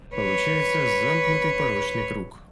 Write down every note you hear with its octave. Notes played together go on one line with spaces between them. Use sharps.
B4 C#5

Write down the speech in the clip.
Получается замкнутый порочный круг.